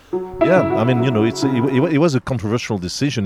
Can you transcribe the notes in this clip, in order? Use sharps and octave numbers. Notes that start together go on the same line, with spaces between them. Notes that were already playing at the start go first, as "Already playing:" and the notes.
F#3
E4
C#3
F#4
F#3
C#3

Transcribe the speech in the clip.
Yeah, I mean, you know, it's it, it, it was a controversial decision.